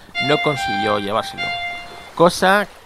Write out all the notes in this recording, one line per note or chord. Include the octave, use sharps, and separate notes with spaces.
F5
G5
F5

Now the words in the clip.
no consiguió llevárselo cosa